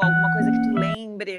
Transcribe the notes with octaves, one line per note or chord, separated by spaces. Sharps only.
E3 F#5
A#3 C#4
E3 E5